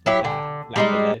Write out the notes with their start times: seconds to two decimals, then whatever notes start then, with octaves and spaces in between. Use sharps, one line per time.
0.06 F#3 E4 G4
0.24 D3
0.76 G3 G#3 D#4